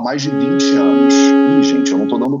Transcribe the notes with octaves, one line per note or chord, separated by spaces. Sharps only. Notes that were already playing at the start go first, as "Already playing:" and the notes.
C#4 G#4